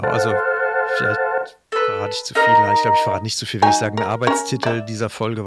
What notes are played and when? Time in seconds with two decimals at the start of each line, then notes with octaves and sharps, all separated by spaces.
0.04 A4 C5 F5 F#5 A5
1.72 A4 B4
2.35 D#4 A#4 D#5
3.62 F#3 D#4 G#5
3.97 A#4
4.27 C#4 A#4
4.63 D5 E5